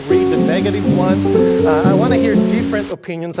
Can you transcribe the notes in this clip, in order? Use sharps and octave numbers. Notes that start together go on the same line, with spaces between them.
F#2 F#4
F#3 A3 C4
G2
D3 G3 C4
G2
G4
F#3 C4 A4
F#2 A#4
D3 F#3 C4
F#2 C5
F#3 A3
F#2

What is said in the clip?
read the negative ones. Uh, I want to hear different opinions